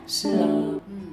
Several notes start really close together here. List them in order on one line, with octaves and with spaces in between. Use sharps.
D4 G4 A3 F#4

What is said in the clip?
是啊。嗯。